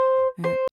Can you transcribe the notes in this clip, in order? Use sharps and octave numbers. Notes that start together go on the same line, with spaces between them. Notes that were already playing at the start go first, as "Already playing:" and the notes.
Already playing: C5
C5